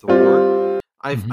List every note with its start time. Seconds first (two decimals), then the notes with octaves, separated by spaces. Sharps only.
0.08 G3 C4 F4